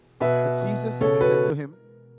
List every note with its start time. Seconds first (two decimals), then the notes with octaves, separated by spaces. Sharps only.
0.20 B2 B4 E5
0.61 B2
1.01 C#3 A4 C#5
1.21 F#4 B4